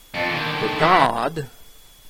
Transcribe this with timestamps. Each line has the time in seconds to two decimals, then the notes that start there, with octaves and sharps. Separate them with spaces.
0.14 F2
0.29 D3 D#3
0.79 E3